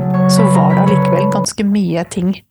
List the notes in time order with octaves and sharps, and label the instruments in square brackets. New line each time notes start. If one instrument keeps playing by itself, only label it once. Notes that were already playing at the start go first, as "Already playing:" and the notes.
Already playing: [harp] C#3 F#3 A3
C#5 C#6
B4 B5
A#4 A#5
B4 B5
D3 C#5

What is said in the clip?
så var det allikevel ganske mye ting